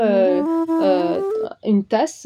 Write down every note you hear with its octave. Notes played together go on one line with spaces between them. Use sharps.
A#3
D4
E4
E4
D4
E4
G4
A4